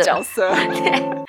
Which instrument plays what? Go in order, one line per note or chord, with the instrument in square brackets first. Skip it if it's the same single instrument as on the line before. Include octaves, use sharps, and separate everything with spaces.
[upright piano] E7
[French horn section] D#3 C4 C#4 [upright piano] F3 A3 [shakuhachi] A5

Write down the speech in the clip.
角色对。